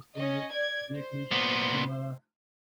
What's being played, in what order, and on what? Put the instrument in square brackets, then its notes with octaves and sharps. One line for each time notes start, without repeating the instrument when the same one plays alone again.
[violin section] C#4 D#5
D5 G#6
C5
[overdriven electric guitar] A#2 B3